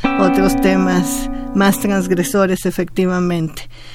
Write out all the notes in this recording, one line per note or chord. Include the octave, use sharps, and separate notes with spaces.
B3 C#4 G5 D6 E6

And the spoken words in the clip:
Otros temas más transgresores, efectivamente.